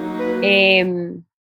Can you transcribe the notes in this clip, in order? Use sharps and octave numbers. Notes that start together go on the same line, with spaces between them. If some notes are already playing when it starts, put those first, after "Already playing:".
Already playing: F#3 A#3 D#4
B4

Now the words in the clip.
Em,